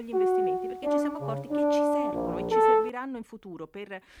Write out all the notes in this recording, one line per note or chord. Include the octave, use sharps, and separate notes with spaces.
F#4
D4
C#3
D4
A#1
A4